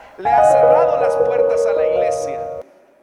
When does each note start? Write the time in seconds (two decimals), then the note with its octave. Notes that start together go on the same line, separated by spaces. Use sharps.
0.25 F5 G#5
0.38 D#5 F#5
0.50 C#5 F5
0.63 B4 D#5
1.00 A#4 C#5
1.20 B4
1.38 A#4 C#5
1.76 B4 D#5
1.96 C#5 F5